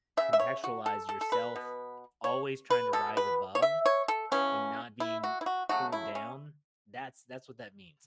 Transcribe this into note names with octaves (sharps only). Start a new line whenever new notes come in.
C#3 A3 E5
E5
C#5
F#4
A4
A4
A4
B4
B2 B3
C#5
B4
B2 B3 A4
B4
C#5
E5
C#5
A4
C#3 E3 B3 C#4
E4
F#4
E4
F#4
C#3 F#3 A3 F#4
E4
C#4